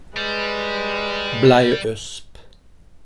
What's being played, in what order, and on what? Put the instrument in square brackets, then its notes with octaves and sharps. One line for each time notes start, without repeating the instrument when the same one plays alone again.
[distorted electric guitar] G3 [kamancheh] G#3 B4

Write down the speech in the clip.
Bleiøsp